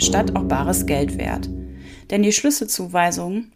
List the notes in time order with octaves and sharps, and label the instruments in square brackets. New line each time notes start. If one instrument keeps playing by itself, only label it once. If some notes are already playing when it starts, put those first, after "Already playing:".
[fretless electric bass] C2 F#2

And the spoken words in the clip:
Stadt auch bares Geld wert. Denn die Schlüsselzuweisungen,